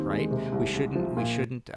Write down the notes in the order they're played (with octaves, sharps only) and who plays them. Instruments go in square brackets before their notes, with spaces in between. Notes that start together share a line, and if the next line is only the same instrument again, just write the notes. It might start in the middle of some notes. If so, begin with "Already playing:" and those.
Already playing: [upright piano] D#2 D#3 C4
G#3
C3
C2
C2
F3
A#2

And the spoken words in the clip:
right? We shouldn't we shouldn't